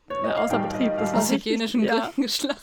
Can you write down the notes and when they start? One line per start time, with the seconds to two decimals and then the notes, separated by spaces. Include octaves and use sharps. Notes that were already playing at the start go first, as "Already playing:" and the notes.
0.10 C#5
0.24 D#5
0.37 F5
0.49 D#2 D#3 G3 G5
0.74 D#5
0.98 D#2 D#3 G3 F5
1.14 A#5